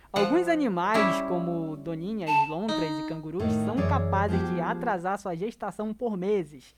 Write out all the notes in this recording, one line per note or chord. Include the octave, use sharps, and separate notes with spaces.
F3 F#5
G3 C#4 E4
A5
D#4
A2 D#3
F#2 E3 G#4 C#5 D5
F3 G#3 B3 F#4 G4